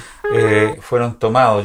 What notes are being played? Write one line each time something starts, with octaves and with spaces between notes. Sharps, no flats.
G#4
G#4
A4